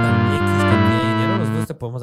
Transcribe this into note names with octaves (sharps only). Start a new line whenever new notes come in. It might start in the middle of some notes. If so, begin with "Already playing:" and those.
Already playing: A#2 F4
G2
G2
D4
A2 E4
A2